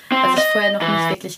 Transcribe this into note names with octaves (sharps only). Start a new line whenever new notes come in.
C4
D#5
E3